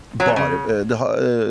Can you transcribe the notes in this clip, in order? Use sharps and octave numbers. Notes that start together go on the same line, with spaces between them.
F#3
E2
C#3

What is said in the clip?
Bare eh, Det har